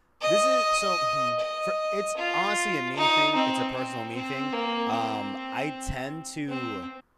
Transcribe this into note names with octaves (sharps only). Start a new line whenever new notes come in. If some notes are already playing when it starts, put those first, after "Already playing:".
D#5
D#5
F4
D#4
C4
C4
C4
A#3
C4
C4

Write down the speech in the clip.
this is so hmm, for it's honestly a me thing. It's a personal me thing. Um, I tend to